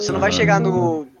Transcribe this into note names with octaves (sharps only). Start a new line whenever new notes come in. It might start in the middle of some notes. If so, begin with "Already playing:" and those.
Already playing: G#3
C#3
C#3
E3
A#3
B2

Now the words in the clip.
Você não vai Aham. chegar no,